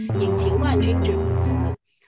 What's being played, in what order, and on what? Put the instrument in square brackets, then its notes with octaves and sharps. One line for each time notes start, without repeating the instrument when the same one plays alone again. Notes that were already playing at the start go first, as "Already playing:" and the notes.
Already playing: [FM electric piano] A3
[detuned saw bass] A2
[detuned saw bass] G2 [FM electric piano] G4
[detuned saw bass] E2 [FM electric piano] A#2
[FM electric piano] C4
[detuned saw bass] F2
[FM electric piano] A3
[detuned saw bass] E2 [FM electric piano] G4
[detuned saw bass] F2 [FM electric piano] A#2
[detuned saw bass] E2 [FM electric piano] C4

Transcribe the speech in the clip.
隐形冠军这种词。